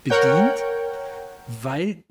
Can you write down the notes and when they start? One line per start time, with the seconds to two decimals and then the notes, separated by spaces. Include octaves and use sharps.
0.10 A#4 C#5 F#5 G5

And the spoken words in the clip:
bedient, weil